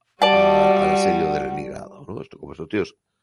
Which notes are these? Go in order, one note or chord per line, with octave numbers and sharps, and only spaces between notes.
G3 F#4 D5 F#5 A5